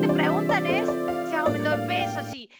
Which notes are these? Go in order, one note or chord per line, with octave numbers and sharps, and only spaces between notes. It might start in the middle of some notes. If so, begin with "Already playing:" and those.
Already playing: C3 E3 G3 D4 F4 C5
D5
E5
D5
C4 F4 A4 C5 E5
D5
F5
A2 G3 A#3 D4 D5
F5
G5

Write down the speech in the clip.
te preguntan es si has aumentado el peso, si,